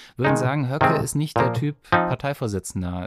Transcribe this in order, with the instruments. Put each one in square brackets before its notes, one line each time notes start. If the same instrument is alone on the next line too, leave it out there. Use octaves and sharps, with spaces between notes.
[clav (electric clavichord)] D#3 G#3 D#4
C3 D#3 G#3 C4
A#2 F3 A#3
F3 C4 D#4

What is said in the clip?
würden sagen, Höcke ist nicht der Typ Parteivorsitzender.